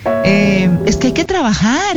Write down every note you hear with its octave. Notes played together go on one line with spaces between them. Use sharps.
A#3 C#5 E5
E2
C#3
E2
G3
G3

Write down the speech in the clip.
eh, es que hay que trabajar.